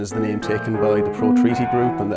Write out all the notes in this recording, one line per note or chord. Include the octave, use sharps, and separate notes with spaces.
B3 C#4 A4
A#2 F3 A3 G6
G#2 D3 G#3 G#4
A#3 B3
C#2 F#2 F#5
E3 F#3 E4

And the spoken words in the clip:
is the name taken by the pro-treaty group and the,